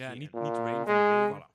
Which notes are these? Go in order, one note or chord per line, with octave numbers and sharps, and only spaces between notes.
A#2
G#3